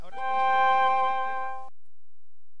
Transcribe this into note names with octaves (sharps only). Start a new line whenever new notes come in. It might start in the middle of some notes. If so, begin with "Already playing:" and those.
C5 G5